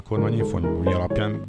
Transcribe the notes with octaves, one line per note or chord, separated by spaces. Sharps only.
D3 F3 G#3 A#4
G#2 A4
E3 G#3 A#4
G#2 C5
E3 G#3 C#5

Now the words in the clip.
kormányinfo, mi alapján